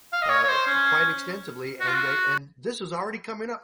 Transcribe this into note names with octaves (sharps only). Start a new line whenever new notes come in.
F5
D#5
C#5
C#5
C5
C#4
F#4
F4
F#4